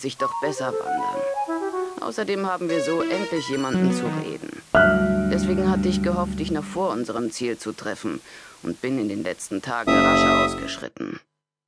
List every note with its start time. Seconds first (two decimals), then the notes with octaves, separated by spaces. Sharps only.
0.19 C#6
0.32 A#5
0.43 G4
0.56 C5
0.71 A4
0.85 F#5
0.99 B5
1.13 C#5
1.35 G#5
1.48 E4
1.60 G4
1.72 F#4
2.69 C#5
3.00 E4
3.13 A#4
3.36 B5
3.53 F#6
3.74 F#3
3.90 B3
4.05 D#3
4.75 D2 G2 F#3 E5 F6 F#6
9.87 F#1 E5 D#6